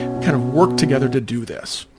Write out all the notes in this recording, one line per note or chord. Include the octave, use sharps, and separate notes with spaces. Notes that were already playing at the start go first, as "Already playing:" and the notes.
Already playing: B2 C#4
B2
B2